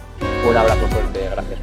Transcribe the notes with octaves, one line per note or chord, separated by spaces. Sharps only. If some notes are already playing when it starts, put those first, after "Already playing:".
F#2 A#3 C#4 D#4 F#4 C5 C#5